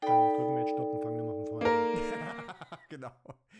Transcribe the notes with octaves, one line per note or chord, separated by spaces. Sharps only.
D#4 A4 D5 G5 B5
A#3 A#4